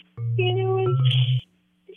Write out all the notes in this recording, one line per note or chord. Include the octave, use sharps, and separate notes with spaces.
A#2
C3
B2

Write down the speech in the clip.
you know and